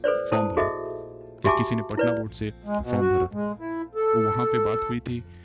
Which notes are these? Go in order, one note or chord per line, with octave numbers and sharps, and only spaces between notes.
A4 B4 C5 D5
E4 C5 A5 D#6
F#4 G#4 A4 D#5 E5
F#4 G4 E5 G#5 A5 D6
E4 B4 D5
G#3
B2
F#4
G#3
E4
A4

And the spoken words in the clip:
फॉर्म भरा, या किसी ने पटना बोर्ड से फॉर्म भरा तो वहाँ पे बात हुई थी